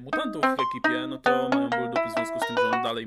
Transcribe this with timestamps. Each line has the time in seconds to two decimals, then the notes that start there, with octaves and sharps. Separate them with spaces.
0.13 D#4
0.43 C4
0.59 C6
0.84 D#4
1.26 B3
1.52 C#4
1.72 A#3
1.96 E4
2.17 E4
2.42 A#4
2.57 B4
2.73 F#4